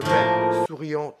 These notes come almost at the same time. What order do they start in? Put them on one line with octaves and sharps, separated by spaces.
A2 F3 A#3